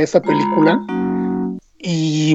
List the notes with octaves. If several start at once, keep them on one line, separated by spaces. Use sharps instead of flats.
G#3 F4 A#5 B5
F#3 A#3 C#4 D#4 F#4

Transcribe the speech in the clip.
esa película. Y